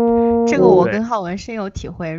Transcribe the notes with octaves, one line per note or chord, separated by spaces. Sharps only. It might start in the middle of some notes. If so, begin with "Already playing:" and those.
Already playing: A#3
D#2 D#3 F#3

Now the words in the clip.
这个我跟浩文深有体会。